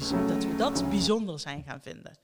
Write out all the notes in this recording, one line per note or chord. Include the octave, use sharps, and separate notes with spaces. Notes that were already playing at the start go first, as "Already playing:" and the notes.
Already playing: C#2 C#3 F#3 A3
C#2 C#3 F#3 A3
D2 C#3 F#3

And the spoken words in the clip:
dat, we dat bijzonder zijn gaan vinden.